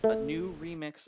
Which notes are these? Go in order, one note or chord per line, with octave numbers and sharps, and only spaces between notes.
A3